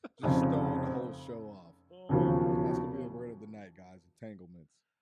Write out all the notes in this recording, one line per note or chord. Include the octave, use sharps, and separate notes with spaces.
F1 F2 C#3
E1 D#2 C#3 F3